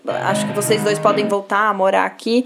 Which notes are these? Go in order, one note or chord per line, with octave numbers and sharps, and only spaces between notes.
C3 D#5
D#3 G#3 D#5
C3 D#5
D#3 G#3
D#3
F#3 A3 C4 D#4